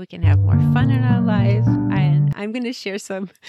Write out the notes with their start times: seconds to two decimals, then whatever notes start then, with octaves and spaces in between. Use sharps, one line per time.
0.23 G2
0.53 D3 A#3
0.81 A#2
1.09 F#3 A#3
1.38 A#2
1.67 G3 B3 D4
1.96 D3